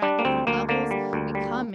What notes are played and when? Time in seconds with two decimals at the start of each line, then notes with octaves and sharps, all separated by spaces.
0.02 G3 D4
0.19 A#3
0.25 D2 C4
0.47 D2 A#3
0.69 D3 A#3
0.91 G3
1.13 D2
1.35 G3